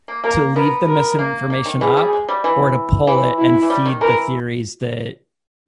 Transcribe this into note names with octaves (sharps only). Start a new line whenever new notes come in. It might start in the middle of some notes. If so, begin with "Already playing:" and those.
A#3
A#3 A#4
B3 A#4
A#4
A#3
A#3
D#3
E3 G#4
G3
G#3
G3
E3
E3
E4
E3
G3
D#3
E3 A#4